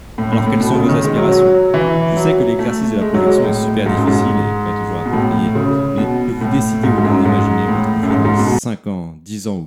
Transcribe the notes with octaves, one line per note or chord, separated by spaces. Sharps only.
A2
A2
A2
B2
C#3
D#3
G#3
F#3
F#3
E3
F#3
A3
G#3
F#3
G#3
A2
G#2
F#2
G#2
B2
A2
C#3
B2
A2
G#2
G#2
F#2
G#2
A2
F#2
G#2
G#2
B2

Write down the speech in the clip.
Alors quelles sont vos aspirations? Je sais que l'exercice de la projection est super difficile et pas toujours approprié, mais que vous décidiez ou non d'imaginer votre vie dans 5 ans, 10 ans ou